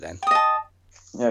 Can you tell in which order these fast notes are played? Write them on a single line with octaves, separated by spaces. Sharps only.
G5 D#6 D#5 A5